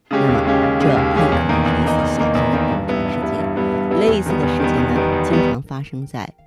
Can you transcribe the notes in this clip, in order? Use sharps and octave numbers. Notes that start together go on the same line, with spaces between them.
C#3 G#3 C#4 G4
D#2
C#3 G#3 C#4 G4
D#2
C#3 G#3 C#4 G4
D#2
C#3 G#3 C#4 G4
E2
D#3 A#3 D#4
E2
D#3 A#3 D#4
E2
D#3 A#3 D#4
E2
D#3 A#3 D#4
G2
G3 B3 E4
G2
G3 B3 E4
G2
G3 B3 E4
G2
G3 B3 E4
E2
D#3 G3 B3
E2
D#3 G3 B3
E2
D#3 G3 B3
E2
D#3 G3 B3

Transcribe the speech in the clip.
那么，这很可能是一次小型的流产事件。类似的事件呢，经常发生在。